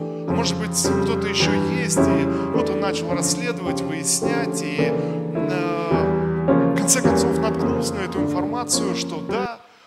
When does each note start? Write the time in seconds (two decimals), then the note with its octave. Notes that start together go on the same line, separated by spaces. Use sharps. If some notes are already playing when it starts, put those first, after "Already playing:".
Already playing: E3 A3 D4 G4
0.28 F2 C#3 F3
0.84 F2 C#3 G3
1.40 G2 E3 G3
1.96 F2 C#3 G3 C#4 E4
2.54 E3 A3 D4
3.09 D3 F3 C#4
3.65 C#3 F3 C#4 G4
4.22 D3 F3 A3 C#4 G4
4.78 C#3 E3 A#3 D4 A4
5.35 D3 A3 E4
5.91 E2 E3 G3
6.48 C#3 F3 A#3 C#4 F4
7.04 E2 E3 G3 A#3 C#4
7.60 F2 C#3 F3 A#3
8.16 G2 D3 A3 D4
8.73 F3 A#3 C#4 F4 C#5
9.29 G3